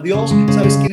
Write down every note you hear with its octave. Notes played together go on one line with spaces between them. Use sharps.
C#3
G#3
C#3
C#3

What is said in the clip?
Dios, sabes quién